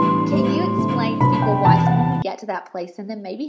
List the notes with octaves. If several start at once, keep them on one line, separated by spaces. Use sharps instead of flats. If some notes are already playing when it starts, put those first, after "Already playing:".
Already playing: A2 E3 G3 B3 D4 C6
A2 G3 C4 E4
D3 A3 C4 E4
C3 F#3 B3 D4 B5
G5
E2 C3 E3 A5
F#5